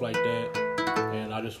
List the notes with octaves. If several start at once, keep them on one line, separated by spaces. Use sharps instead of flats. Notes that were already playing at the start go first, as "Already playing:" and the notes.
Already playing: E3
A3 B4
A3 B4
E4
F#4
A2 A4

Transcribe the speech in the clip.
like that. And I just